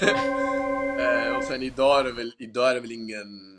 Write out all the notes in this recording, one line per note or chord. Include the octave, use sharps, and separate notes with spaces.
C#4 C5 G5 C6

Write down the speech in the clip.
och sen idag är det väl, idag är det väl ingen...